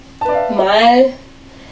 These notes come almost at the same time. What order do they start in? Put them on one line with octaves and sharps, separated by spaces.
A5 B4 D5 F5 E5